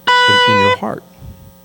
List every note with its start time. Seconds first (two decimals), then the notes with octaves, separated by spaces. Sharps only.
0.08 B4